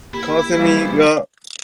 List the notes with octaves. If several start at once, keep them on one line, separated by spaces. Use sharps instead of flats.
A#3 E4 G4 B5
C#3 E3 F3 G3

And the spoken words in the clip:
カワセミが、